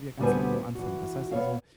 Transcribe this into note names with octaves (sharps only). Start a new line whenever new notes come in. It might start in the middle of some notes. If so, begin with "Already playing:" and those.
D2 G3 B3 B4 C5 G#5
E3 F#4
B3 C#5 F5